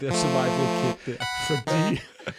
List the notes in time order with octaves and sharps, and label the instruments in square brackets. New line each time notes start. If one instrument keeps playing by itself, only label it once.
[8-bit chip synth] F3 A3
F#5 B5
D#3 D#4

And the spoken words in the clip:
der survival kit der. fordi,